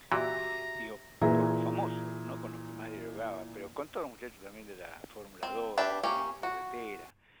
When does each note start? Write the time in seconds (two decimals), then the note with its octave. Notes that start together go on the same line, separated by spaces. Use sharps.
0.12 A#2 E3 F#4 G4 E5 A#5
1.21 A#2 E3 G#4 E5 A#5
5.43 C4
5.78 D4 G4 B4 E5
6.03 A#3 C#4 G4
6.43 F#4